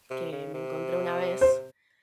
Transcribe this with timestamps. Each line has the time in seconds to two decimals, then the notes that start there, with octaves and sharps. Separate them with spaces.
0.10 C3
0.32 C#3
0.54 C3
1.41 C5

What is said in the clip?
que me encontré una vez